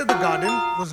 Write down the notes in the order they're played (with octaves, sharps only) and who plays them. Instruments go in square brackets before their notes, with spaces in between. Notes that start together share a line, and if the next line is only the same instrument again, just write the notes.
[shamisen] F#3 F#4 [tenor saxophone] F4
[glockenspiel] A#5 D#6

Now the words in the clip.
of the garden, was